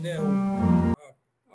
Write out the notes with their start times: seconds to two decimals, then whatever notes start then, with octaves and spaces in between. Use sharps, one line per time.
0.17 G3
0.57 F2 A#3